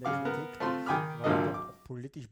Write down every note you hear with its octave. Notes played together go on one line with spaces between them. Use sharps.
C#3 F5 D6
B3 A#4
A3 C4 F4 C6
D#3 G5 G#5 B5 D6 F6
G#1 A#2 D3 F#3 A#3 D#5
D6